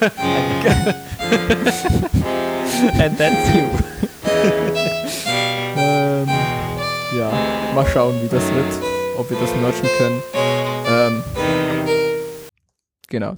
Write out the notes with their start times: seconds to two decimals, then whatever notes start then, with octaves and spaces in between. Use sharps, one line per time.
0.18 F#2 C#3 F3 G#3 G5
0.69 F#5
1.20 F2 D3 F3 F5
1.70 F#5
2.22 F2 C3 F3 G#3
2.72 G5
3.23 D#2 C#3 F3 G5
4.24 E2 C#3 E3 D#5
4.75 E5
5.26 B2 G3 F5
5.77 G5
6.27 E2 B2 G#3 G5
6.79 D5
7.29 D2 C3 E3 G#3
7.80 C#5
8.31 F#2 D#3 F#3 A3
8.82 B4
9.33 A#2 F3 A3 B4
9.84 C5
10.34 B2 G#3 C#5
10.85 D5
11.36 E2 C3 D#3 G3 B4
11.87 A#4